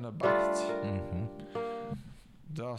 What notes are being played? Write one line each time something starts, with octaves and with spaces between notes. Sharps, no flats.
G3 A3 D4 F4
A#4
A#3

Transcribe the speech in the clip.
na Banjici. Mhm. Mm -hmm. Dao